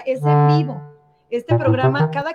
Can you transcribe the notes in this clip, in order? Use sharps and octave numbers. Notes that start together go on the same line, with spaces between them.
D3
A#2
A2
C3
D#3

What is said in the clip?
es en vivo. Este programa, cada